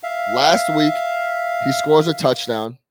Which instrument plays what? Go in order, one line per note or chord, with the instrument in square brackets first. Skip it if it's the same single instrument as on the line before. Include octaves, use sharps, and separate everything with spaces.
[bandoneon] E5 F5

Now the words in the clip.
Last week, he scores a touchdown